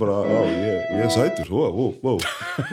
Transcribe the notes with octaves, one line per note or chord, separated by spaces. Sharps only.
C#3 E3 G#3 B3 D#4 E5
E3 B3 E4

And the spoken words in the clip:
bara á, ég, ég er sætur, ó, ó, ó.